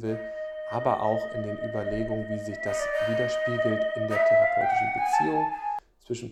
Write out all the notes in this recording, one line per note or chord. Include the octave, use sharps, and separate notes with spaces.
D#5
E5
D#5
D5
D#5
D#5
E5
F5
G5
F#5
G#5
A5
G#5
A5
G#5